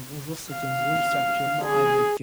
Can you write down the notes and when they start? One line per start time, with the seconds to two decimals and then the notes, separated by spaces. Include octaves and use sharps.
0.52 F5
1.66 G#4